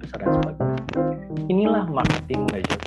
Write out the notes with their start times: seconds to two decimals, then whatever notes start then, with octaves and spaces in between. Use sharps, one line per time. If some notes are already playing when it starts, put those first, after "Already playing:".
0.26 D#3 C4 F4 C5
0.60 C3
0.94 D#3 C4 F4 C5
1.30 D#3
1.65 G#3 D#4
1.98 D#3
2.33 G#3 D#4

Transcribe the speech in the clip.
besar dan sebagainya. Inilah marketing measure